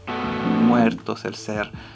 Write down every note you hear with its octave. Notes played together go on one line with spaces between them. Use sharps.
B2 A3 B3
F3 C4 D4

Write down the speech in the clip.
muertos, el ser